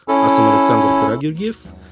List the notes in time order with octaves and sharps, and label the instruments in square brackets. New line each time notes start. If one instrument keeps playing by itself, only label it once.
[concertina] C#4 E4 A4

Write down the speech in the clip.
Аз съм Александър Карагеоргиев,